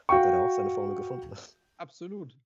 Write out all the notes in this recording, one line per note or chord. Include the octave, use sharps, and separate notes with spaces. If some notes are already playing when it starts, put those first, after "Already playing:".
F#4 F5 G5 C#6